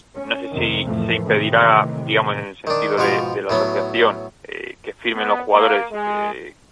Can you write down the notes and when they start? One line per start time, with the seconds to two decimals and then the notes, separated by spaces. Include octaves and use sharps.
0.15 C#4
0.52 F2 C3 D#3
0.85 F2 A2 E3 F3 A3 A#3
1.24 A2 C3 D#3 E3
2.67 D#3 D4
2.98 G#2 B2 F3 F5 C#6
3.49 A2 F#3 B3
5.14 B3
5.54 A#3
5.91 G#3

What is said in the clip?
no sé si se impedirá, digamos, en el sentido de, de la asociación, eh, que firmen los jugadores. eh,